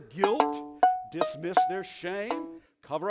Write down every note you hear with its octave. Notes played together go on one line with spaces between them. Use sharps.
G#4
D3
F#5
D#5
F#5
E3